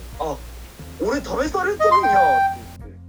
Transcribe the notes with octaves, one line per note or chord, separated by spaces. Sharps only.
D#5
C6
G5
G5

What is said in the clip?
おう。あ俺試されとんやって言って。